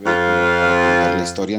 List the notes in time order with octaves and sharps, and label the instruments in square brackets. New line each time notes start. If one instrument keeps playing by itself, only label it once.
[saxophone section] F2 F4